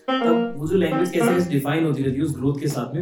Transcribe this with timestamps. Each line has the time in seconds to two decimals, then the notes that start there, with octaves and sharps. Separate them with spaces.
0.08 C4
0.21 A#3
0.92 C4
1.21 A#3
1.27 C4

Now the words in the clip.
तब वो जो लैंग्वेज कैसे कैसे डिफाइन होती रहती है उस ग्रोथ के साथ में